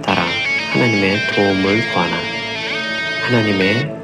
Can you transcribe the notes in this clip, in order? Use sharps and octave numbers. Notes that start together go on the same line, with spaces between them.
A3
C4
C#4
D#4
C#4
C4
C4
A#3
A#3
A3
D#4
F#4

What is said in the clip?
따라 하나님의 도움을 구하나 하나님의